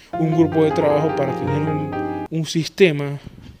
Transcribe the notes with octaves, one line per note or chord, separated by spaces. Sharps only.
F3 F4
F4
G2
G4
C4
G#4
A#4
D#4 G#4
G4
F3
G#4
G2
A#4
C4 G#4
D#4 G4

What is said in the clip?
un grupo de trabajo para tener un, un sistema